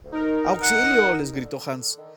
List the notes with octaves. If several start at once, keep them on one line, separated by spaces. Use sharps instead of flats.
D#4 A#4
F#5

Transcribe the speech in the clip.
¡Auxilio! les gritó Hans.